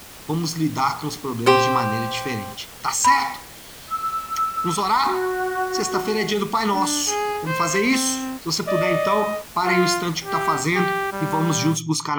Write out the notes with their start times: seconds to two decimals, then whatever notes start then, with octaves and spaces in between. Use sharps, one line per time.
1.46 G4 C5
3.05 B5
3.89 E6
5.05 F#4
6.74 D4
7.08 G#4
7.47 C5
7.92 C4
8.68 D5 D#5
9.64 F4
10.25 G4
10.76 G4
11.12 G3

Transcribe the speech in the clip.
vamos lidar com os problemas de maneira diferente. Tá certo? Vamos orar? Sexta-feira é dia do Pai Nosso. Vamos fazer isso? Se você puder, então, pare um instante o que está fazendo e vamos juntos buscar